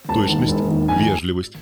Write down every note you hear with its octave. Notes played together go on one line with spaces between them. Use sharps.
E1 A5
D#2 D#3
E1
D#2 D#3
A#1 G#5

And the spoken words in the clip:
точность, вежливость,